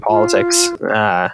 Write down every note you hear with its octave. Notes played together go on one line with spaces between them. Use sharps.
F4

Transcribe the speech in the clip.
politics. Uh,